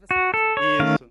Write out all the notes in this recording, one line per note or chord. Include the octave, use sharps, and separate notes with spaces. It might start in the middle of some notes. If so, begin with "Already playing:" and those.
F#4
A4
C#5
D#3 A3 C#4 F5